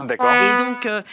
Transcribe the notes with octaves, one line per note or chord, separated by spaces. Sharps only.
B3